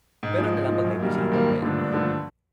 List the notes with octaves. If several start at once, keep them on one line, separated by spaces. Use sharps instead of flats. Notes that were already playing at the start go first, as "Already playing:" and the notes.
G#2
F3 G#3
G#2
F3 G#3
F#2
D#3 G3 A#3
F#2
D#3 G3 A#3
G2
D3 F3 A3 D4
G2
D3 F3 A3 D4